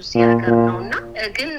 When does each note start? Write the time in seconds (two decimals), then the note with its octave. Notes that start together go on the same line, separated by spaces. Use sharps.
0.15 A#2
0.47 A#2